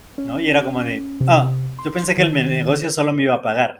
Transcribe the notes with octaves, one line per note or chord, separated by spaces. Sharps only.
C#4
C3
C6
D#3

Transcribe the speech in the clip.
¿no? Y era como de, ah, yo pensé que el negocio solo me iba a pagar.